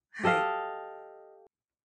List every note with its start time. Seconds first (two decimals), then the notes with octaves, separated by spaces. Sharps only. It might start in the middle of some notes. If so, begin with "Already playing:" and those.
0.24 G4 A4 D#5 F5